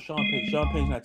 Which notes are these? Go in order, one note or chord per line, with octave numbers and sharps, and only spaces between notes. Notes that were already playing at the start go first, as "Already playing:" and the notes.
G#3
C#2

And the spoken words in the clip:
Sean Payton. Sean Payton's not